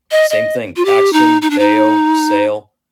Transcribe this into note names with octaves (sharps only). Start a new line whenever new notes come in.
D#5
D#5
F4
G4
D#4
D#4
D4
D#4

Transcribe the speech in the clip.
same thing. Paxton, Bello, Sale,